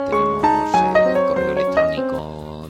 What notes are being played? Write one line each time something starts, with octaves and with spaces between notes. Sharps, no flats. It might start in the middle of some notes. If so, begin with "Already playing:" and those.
Already playing: C#4
G#3 C#6
D#4 A5
F#3 G#5
D#5
C4
C#5
F#3 C5
C#5
C#4
D#5
C4